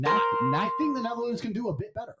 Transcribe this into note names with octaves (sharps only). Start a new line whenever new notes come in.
A#4 C5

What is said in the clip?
Nat, and Nat, I, I think the Netherlands can do a bit better.